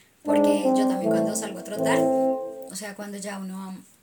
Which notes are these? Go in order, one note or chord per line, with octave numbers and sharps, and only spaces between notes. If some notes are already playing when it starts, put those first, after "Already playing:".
G#2 G#3 D4
C4
A2 E3 A3
A2 E3 A3 C4